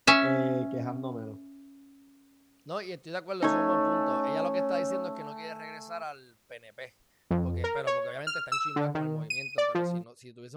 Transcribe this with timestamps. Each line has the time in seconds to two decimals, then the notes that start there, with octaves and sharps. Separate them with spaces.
0.07 C#4 E5
3.42 A3 C#4 D#4 C#5 G#5
7.31 F2
7.64 A#4
7.87 C#5
8.27 F6
8.52 E6
8.76 D3
8.95 D#3
9.30 D#7
9.58 D5
9.75 F3